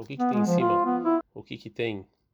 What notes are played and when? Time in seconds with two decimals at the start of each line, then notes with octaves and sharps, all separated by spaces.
0.20 B3
0.33 G#3
0.46 F3
0.60 F4
0.85 B3
1.04 E4